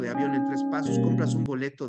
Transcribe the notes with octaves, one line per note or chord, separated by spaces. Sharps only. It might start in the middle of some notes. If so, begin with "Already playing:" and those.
Already playing: F#3 B3 D#4
C#4
B2 G3 A#3